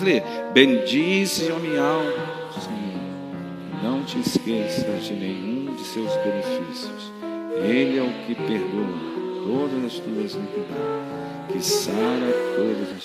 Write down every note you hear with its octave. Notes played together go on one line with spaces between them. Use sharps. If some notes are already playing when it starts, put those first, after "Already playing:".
Already playing: D#3
D5
A#3
C#5
F#3 C5
D4
F3 B4
D4
D#3
F#2
C#3
F2
D#3
B3
E3 C5
A2
F#3
D#4
D#3 C5
B3
G#3
E4
A#4
C#3 B4
A3
D#3 G4
F#4
B3 G4
E4
F#3
D3
F3 F4
G4
D3 G4
G#4
C#3 A4
E2
F#3 G4
G#4
E4
A4
A#4
F#3 B4
C#4